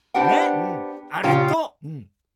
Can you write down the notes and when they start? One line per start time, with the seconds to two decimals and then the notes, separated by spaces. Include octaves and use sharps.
0.14 B3 D4 G4 C5 F#5 G5
1.23 A#2 C#3 C#4 F4 G4